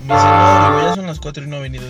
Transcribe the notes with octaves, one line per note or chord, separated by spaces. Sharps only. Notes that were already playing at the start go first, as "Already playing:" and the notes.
G2 A4 C#5 D5 F5